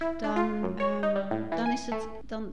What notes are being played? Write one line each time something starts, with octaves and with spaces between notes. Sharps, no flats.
E4
D4
F4
F#2
C#5
D#4
G3
A2
E3
G#5
A3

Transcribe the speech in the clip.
dan, ehm, dan, is het, dan,